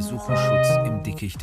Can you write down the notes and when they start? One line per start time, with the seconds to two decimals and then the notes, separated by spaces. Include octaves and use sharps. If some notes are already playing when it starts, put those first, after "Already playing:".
Already playing: G#3
0.29 C3 D#5
0.69 D#3